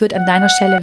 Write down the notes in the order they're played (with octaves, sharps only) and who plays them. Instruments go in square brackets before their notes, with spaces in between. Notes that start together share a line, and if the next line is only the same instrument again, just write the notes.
[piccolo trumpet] F#5